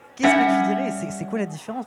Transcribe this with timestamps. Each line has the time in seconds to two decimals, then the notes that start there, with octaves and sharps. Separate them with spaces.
0.23 G3 C#4 E5 F#5